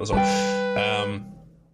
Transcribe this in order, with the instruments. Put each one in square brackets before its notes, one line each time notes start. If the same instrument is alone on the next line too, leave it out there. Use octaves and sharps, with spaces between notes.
[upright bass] G3 [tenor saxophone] B4 [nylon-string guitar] G5 A5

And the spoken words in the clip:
Och så. Um,